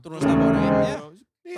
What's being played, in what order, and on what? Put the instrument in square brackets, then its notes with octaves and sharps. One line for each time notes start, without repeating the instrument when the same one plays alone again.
[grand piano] E1 D#2 C#3 [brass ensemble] A3 C#4
[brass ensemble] G#3 C4